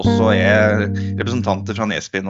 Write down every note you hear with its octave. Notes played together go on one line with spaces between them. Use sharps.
G2 A#3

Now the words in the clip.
også er representanter fra Nesbyen.